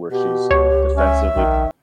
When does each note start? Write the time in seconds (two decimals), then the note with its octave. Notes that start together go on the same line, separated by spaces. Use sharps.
0.11 B2 G4
0.51 C#2 C#5
0.96 C#4 E5
1.36 A#1 D#3